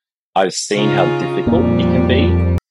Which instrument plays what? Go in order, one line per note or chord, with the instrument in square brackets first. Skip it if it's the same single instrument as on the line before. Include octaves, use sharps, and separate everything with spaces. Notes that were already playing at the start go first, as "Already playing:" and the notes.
[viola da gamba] C#3 D#4 F4
[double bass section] F2 [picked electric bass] A#2 [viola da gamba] G3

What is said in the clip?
I've seen how difficult it can be